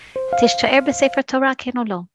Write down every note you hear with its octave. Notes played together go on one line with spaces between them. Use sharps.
C5
F5